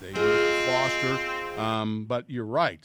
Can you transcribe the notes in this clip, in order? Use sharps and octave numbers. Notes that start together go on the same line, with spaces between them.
C4 F4 G#4 D#5